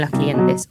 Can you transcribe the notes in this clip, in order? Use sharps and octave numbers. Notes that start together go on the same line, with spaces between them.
C2
B2 F#3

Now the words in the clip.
los clientes.